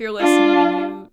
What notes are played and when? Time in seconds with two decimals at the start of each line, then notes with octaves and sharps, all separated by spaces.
0.20 D4 F4